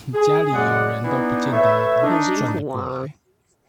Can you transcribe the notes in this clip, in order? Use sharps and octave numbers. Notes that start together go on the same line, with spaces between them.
G#4
F#2 C#3 G#3 G#4 D5 F#5
E3 B3 D4 D#4
A3 B4 C#5 E5
D4 D#4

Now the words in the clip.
家里有人都不见得很辛赚得过苦啊来，